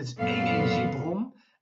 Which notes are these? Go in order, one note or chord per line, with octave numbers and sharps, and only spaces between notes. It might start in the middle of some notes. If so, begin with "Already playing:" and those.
F#2 A#2 B3 A4 F5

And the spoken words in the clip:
Het is één energiebron.